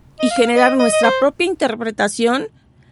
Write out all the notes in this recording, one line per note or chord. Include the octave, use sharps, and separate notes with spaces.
D#5
F5
D#5
D#5
D#5
C5